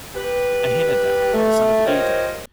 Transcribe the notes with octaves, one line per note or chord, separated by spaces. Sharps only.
G4 B4
A3
F4 G4 A#4 C5 C#5 D#5